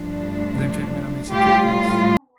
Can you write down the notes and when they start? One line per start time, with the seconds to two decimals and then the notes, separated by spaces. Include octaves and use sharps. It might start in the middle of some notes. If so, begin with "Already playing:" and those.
Already playing: G2 F3 A3 D4
1.29 A2 G3 F4 G4